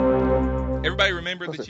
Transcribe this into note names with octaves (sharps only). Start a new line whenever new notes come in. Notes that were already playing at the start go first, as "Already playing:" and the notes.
Already playing: C2 C3 G3 C4